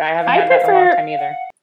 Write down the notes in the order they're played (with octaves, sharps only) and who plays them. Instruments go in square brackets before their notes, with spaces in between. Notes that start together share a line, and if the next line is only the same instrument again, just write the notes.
[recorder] F5
F#5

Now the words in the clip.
I haven't I had that in a long time either.